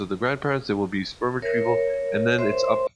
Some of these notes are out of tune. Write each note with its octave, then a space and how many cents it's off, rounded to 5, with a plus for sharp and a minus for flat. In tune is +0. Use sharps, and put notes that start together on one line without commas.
A#4 +0 C#5 -5 E5 +0
C5 +0 E5 +0 C6 +0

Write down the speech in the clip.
of the grandparents. There will be sperm retrieval, and then it's up